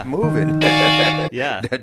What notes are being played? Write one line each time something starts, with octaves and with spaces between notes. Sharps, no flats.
D#3
F#4 D5 F5 G#5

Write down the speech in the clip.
Keep moving. yeah,